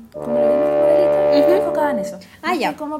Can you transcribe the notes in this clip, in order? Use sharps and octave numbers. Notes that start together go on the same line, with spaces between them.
D2 D5